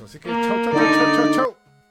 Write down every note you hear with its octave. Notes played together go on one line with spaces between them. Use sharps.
A#3
D3 D#4 D5